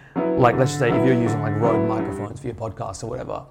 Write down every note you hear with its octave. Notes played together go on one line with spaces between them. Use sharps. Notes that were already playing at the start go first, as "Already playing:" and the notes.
F#3 B3 E4
D3
F#3 B3 E4
D3
F#3 B3 E4
G2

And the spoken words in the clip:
like let's just say if you're using like Rode microphones for your podcast or whatever,